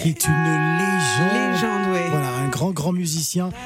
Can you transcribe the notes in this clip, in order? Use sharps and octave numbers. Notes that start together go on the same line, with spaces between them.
F#4 G#5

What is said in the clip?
qui est une légende. Légende, ouais. Voilà, un grand, grand musicien